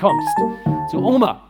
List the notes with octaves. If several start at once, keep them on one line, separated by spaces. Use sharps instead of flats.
D#3 A#5
A5
G#5
G3 A#3 A5
D#2
C#3 F#3